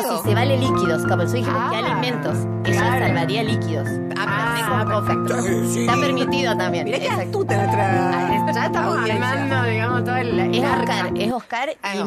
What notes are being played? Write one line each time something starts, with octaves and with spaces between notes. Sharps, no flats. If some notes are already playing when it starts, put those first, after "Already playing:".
Already playing: A#5
A2 F3
A#2 F3 C6
D#6
F6
A2 F3 F6
A#2 F3
C3 D#3 C7
A2 F3
A2 F3 A#6
A6
A#6
C3 D#3 C7
A2 F3 A#6
C3 F3 A6
C3 D#3 F6
F6
A2 F3 D#6
D#6
A#2 F3 D#6
A#2 F3
C3 F3 D6
A#2 F3 A5
A5
D#5
C3 F3 F5
A2 F3
A2 F3 G5
G5
A5
G5
C3 F3
A#2 F3 A5
A#2 F3
A2 F3 A5
A2 F3 A#5
A2 F3
A#2 F3
A#2 F3 A#5
A#2 F3